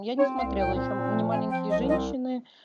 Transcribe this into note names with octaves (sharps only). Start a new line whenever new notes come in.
C4 C#5
C2 F5
A#2 G5
C4
A#2
F3
C4 G#5
F3 G5
C2 D#5
C4 D#5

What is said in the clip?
Я не смотрела еще ни «Маленькие женщины»,